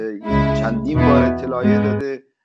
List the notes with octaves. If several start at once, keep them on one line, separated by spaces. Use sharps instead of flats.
C#2 C#3 G#3 E4
E2 B2 B3 E4
G#2 G#3 B3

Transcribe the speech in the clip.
چندین بار اطلاعیه داده.